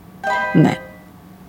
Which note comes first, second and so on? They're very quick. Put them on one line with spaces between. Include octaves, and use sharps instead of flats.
G5 D#5 B5 C5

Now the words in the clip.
nein,